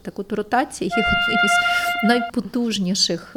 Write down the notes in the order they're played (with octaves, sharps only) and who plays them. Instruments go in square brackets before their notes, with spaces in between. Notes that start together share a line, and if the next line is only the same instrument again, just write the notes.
[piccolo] F5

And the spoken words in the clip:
Так от ротація є одним із найпотужніших